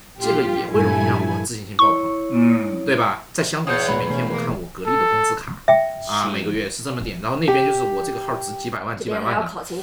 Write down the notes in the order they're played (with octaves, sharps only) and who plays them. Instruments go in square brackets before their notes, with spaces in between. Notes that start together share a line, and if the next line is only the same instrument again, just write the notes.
[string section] A#1 F4 G4
A#1 G2 F3 A3 E4 G#5
[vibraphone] E4 C#5 [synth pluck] C#6
[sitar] E2 [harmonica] C#5 F#5 [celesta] D#6 G6
[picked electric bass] D1 B2 G#3 [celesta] B5
[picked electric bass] B2 E3 A3 [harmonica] C#4
[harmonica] A#3
[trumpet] A4
[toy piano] E5 G5
[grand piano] G4